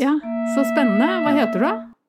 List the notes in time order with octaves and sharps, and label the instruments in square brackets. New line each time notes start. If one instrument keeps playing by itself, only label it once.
[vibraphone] A#3 [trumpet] E5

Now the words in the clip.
ja, så spennende. Hva Ja. heter du, da?